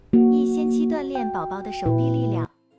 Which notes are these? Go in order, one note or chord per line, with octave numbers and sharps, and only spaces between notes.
A#3 F#4
G5
A#2 E4 B4